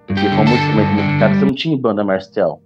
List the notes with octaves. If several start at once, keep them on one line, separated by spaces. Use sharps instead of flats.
G2
G4 G5
D3
A4 A5
D3
G2
D3
G3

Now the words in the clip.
Porque como um instrumento muito caro, você não tinha banda marcial.